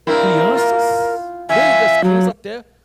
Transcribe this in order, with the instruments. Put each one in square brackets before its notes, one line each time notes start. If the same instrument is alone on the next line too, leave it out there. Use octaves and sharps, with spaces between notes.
[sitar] G2 C4 E4 [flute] A#4
[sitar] F4
[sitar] F3 C#4 [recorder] E5 [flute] G#5
[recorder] F#3